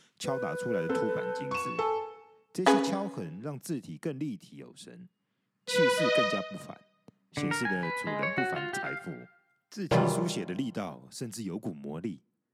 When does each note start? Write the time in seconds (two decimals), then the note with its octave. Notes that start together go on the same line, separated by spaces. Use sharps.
0.25 B4
0.89 C4 A4
1.51 C#6 E7
1.79 A4 G#5
2.66 C#4 G#4 B4
5.66 B4
5.96 D#5
7.37 D3
7.51 A#4
7.65 G#5
7.83 B4
8.07 G#3
8.23 C#5
8.38 F#4
8.56 F4
8.73 G4
8.86 F5
9.91 C3 D#3 E3 F#3 G3 F4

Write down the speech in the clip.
敲打出来的凸版金字。这些敲痕让字体更立体有神，气势更加不凡，显示了主人不凡的财富。字体书写的力道甚至有股魔力，